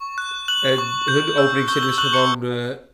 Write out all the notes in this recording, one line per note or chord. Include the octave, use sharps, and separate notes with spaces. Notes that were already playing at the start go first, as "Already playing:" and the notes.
Already playing: C#6
F#6
F#6 F#7
C#6
G6
E6
C#6 G6 G7
G6 G7
C#6 F#6 F#7
C#6 C#7